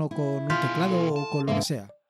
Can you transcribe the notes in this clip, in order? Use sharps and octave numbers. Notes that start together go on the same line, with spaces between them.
E4
B2 F4 G#4 F6 G6 B6
A4
A5
E2 G#2 D3 A#3 E5 F5